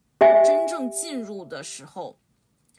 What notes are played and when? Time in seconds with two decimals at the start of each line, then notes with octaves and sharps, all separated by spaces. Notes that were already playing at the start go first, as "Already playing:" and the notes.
0.21 G4 E5 G#5